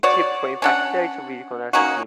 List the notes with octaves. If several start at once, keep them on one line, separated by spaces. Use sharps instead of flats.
F#4 C#5 D5
C#4 D4 F#5
A#3 C#4 D#4 F#4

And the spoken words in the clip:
tipo, foi impactante o vídeo quando eu assisti,